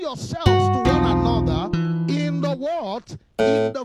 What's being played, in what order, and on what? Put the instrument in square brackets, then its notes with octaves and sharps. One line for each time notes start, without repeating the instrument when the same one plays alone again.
[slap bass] G2 [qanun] F#4 F#5
[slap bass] B1 E2 C4 [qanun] F3 D#4
[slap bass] E3
[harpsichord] A2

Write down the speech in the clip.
yourselves to one another in the what? In the